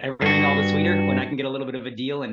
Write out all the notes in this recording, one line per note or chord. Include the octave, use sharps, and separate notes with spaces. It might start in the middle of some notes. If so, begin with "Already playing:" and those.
G2 F#4